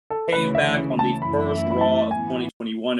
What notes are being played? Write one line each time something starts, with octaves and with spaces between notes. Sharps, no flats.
A4
D2 C#3 E3 B4
E5
A5
F#2 E3 A3 E4 B5
B5
A5
A2 E3 B3 G#5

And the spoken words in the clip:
came back on the first Raw of 2021.